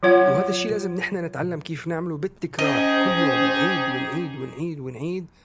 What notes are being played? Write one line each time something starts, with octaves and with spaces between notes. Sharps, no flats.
F#3 F4 C#5 F#5
C#4 D#4 G4 G#4 C5 D#5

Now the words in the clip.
وهذا الشيء لازم نحن نتعلم كيف نعمله بالتكرار. كل يوم نعيد ونعيد ونعيد ونعيد